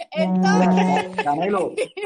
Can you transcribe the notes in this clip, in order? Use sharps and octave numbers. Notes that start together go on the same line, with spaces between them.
F#3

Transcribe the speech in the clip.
Entonces, Ca- Camilo,